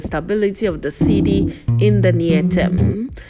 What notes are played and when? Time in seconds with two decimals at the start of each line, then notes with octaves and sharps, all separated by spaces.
1.01 G1 F2 E3 D4
1.68 A#2
2.29 F3 F#3
2.78 F2 A#2 G3